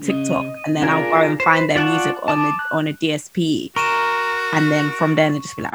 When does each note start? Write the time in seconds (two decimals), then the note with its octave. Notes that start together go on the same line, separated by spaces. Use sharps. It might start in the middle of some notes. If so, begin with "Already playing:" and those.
0.10 D#5
0.82 D4 F4 G#4 A#4 G#5
1.40 B4 C5
1.76 F4 D5 F#5 A5 C#6
2.28 A5 D6 D#6
2.59 F#6
3.76 F#4 A#4 C#6 D#7 E7